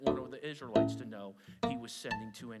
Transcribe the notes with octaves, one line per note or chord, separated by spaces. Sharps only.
D2
A1
A#3
A5